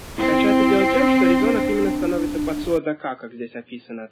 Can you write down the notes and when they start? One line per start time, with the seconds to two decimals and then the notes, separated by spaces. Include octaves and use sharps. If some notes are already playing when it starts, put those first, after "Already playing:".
0.17 C4 E4
1.38 D4